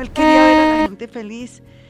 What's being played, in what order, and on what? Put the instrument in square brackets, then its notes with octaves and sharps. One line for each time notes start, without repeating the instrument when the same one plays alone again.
[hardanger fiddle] D#4